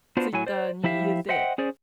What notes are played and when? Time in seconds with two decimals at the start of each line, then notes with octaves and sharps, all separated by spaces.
0.17 B3 D4 F4 F#4 C5
0.33 A2 F#3 E4 G#5
0.47 C5 D5
0.84 F3 E4 G4 E5 F5
1.29 C5 D#5 E5 F#5 G5
1.58 C#4 G#4 C5 D5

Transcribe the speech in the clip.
ツイッターに入れて、